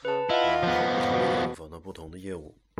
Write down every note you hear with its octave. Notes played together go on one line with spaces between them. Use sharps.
C#3 B4 A5
E4 F4 D#5 F#5
F3 B3
B2